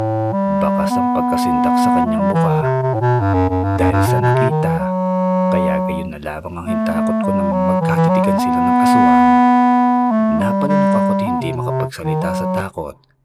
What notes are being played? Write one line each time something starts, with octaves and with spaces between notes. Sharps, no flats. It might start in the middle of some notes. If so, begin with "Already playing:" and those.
Already playing: A2
G3
B3
A3
G3
E3
D#3
C3
C3
A2
B2
G2
F#2
F#2
G2
F#2
G2
B2
B2
C3
D#3
E3
F#3
A3
A3
G3
F#3
E3
E3
F#3
G3
B3
A3
G3
G3
B3
C3
B2
C3
D#3
F#3